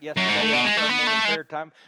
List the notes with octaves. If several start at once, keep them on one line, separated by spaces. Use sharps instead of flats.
F#2
G#2
A2
B2
G#3
A3
B3
A3
G#3